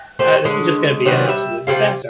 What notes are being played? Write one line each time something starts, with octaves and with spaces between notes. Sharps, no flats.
A3 G4 A4 C5
D3 G#3 C#4
C3 D#3 F#3 B3
G3 E5
C3 E3 G3 F4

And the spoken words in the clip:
uh, this is just going to be an absolute disaster.